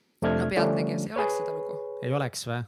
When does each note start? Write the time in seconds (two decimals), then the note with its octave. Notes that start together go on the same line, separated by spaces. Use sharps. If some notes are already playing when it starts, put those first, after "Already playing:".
0.22 F2 C3 A3 D4 F6 G#6
0.57 D3 F3 G3 A3 C#4 D4
1.16 G#4 B4 C#5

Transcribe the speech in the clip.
no Pealtnägijas ei oleks seda lugu. ei oleks või?